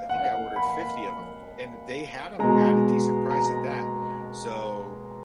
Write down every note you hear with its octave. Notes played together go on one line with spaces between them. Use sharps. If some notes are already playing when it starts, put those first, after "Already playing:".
Already playing: F5
F#5
B5
B2 G#3 A#5
A#5